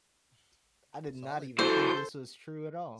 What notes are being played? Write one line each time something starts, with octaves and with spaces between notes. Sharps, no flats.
E3 F#3 A4 C5 G6